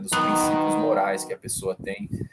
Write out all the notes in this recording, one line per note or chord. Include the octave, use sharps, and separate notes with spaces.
D#3 F#3 B3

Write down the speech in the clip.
dos princípios morais que a pessoa tem,